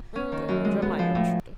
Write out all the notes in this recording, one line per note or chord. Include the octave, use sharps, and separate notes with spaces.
C#4
D#3
F#2
G#3
B3
F3
A2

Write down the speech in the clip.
嗯，对，我觉得蛮有趣的。